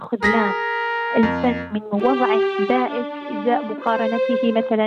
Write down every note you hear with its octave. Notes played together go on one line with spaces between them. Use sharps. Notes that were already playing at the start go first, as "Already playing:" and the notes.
G#4 A#4 A#6 B6
F2
G4
D4
C5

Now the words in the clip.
خذلان. الفن من وضع بائس إزاء مقارنته مثلا